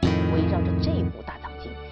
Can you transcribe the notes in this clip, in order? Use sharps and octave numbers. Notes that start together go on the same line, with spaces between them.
F2 A2 D#3